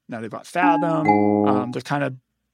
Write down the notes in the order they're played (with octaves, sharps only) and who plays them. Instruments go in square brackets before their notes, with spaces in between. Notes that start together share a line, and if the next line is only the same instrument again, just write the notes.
[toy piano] D4
[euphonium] G#2 [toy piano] F#5 G#5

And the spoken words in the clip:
Now they bought Fathom. Um, they're kind of